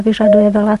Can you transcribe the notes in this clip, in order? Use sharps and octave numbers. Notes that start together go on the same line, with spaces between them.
D#5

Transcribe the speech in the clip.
vyžaduje veľa